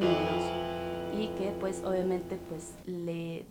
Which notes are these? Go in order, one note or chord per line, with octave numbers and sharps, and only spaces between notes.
F2 E3